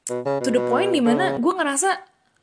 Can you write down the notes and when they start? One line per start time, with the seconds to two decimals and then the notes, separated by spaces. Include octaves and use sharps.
0.09 B2
0.25 C#3
0.40 B2
0.56 B2
1.05 D3
1.17 C#3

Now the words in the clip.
to the point di mana gue ngerasa